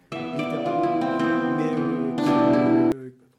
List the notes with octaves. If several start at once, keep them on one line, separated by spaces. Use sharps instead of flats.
E3 B3 E5
D5
E3 B3 F4
E4
C4
E3 B3 C4
E3 B3
D4
B2 G3 B3 E4
E4